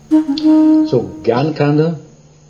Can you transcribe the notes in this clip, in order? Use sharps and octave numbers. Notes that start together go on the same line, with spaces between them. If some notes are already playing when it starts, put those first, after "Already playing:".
D#4
C#4
D#4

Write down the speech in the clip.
So, Gyan Kanda,